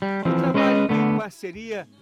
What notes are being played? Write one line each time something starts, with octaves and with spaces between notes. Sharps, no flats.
G3
E3 F3 C4
G#3 C#4 B4 C5 D#5
D3 A3 B3